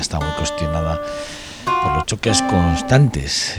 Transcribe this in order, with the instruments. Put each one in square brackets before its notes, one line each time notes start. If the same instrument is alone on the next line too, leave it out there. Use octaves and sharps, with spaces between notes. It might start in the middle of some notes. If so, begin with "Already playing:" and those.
[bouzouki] D4
F4 F#4
[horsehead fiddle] C4 D5